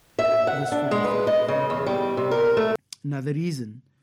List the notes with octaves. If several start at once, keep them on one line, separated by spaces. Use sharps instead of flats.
E5
F#5
D4
G#3
B4
D#5
C#3
E2
G3
C3
A#4
A3